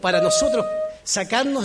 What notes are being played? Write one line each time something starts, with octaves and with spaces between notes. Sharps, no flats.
D#5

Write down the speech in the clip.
para nosotros sacarnos